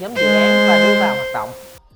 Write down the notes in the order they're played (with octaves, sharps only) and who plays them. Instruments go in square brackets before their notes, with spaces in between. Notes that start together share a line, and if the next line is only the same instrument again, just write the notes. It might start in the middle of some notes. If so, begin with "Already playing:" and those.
[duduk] G#3 [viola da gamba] C5